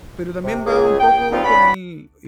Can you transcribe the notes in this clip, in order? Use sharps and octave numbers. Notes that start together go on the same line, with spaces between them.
C3
C#2 G#4
G5
F3 G3 B3 C4 D#4 F4
C#4 D5 F#5 B5